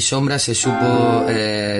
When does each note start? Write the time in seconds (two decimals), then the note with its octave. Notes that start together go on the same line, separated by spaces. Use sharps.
0.64 A2 C4 E4 G4 F5 G5 A5
0.99 A4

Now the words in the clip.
sombras, se supo eh,